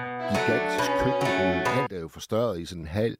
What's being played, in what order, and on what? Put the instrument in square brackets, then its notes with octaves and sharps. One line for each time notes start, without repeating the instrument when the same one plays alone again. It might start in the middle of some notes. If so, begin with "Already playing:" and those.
Already playing: [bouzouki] B2
[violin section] E4
[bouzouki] F#3 A3
[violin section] D4
[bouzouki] B2 [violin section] C#4
[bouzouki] F#3 A3
B2